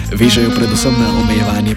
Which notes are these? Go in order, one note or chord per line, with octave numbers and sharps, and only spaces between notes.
G#3
B3
B3
B3
A#3